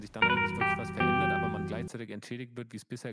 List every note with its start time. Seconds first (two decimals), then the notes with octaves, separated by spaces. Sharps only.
0.22 F#2 E3 G3 B3 F#4 A#4
0.30 B4
0.37 A#4
0.61 G4
1.00 F#2 E3 G3 B3 F#4 G4